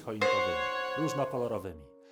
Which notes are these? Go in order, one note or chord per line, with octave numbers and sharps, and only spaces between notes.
C5 C#5 F#5